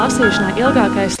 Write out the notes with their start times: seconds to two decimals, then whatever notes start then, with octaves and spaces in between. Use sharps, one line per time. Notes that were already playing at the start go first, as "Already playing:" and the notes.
Already playing: F#2 D#3 G#3 B3 D#4 D#6 F#6
0.22 F6 G#6
0.65 G#2 F#3 B3 D#4 D#6 F#6